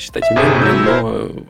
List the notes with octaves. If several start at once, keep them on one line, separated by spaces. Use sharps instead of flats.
E5
G1 G2 C3 G#4 A4
F#3 E6 G6
E4 A#4 C5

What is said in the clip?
считать мемами, но